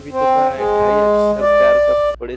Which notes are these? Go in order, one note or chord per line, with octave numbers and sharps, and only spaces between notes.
C4
G#3
D5